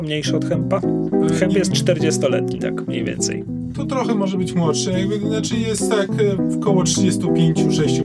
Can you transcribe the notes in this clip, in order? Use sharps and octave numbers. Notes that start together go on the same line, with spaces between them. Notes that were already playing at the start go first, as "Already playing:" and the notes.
C3 F#3 C4 D#4
B2 F#3 C4
E3 A3 C4 D#4 F#4
G3 B3 D#4 G4
E3 G3 D#4
C3 D#3 A3
B2 G3 B3 F#4
B2 F#3 C4 F#4
E3 A3 C4 F#4
B2 F#3 C4 E4
A2 F#3 A3 E4 G4
A2 E3 B3
C3 E3 A3 D#4
D#3 G3 B3 D#4 F#4
B2 A3 C4 F#4
B2 A3 C4 F#4
C3 F#3 A3 E4
A2 E3 A3 C4 D#4
B2 F#3 A3
G3 C4 F#4
C3 E3 A3
E3 B3 D#4
D#3 F#3 B3
A2 G3 B3 D#4
E3 B3 E4 G4
D#3 G3 B3 D#4 F#4
C3 E3 B3 E4 G4